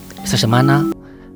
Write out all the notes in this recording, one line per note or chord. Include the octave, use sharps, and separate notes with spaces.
G3
E4